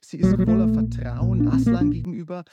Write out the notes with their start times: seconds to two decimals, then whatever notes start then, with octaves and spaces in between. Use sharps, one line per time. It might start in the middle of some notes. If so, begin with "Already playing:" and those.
0.23 A#1 A#2 F#3
0.31 G3
0.39 F#3
0.47 A3
1.19 A#1 A#2
1.40 D4
1.53 C4
1.66 A#3
1.81 D4